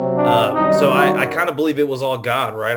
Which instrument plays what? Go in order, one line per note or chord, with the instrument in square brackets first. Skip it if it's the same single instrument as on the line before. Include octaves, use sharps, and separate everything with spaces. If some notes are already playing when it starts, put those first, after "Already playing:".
Already playing: [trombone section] C3 F#3 C4
D4
F#2 D#3 G3 D#4
F#4